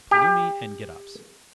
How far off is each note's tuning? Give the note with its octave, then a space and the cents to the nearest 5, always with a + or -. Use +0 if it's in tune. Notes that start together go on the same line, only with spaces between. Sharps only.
G4 +30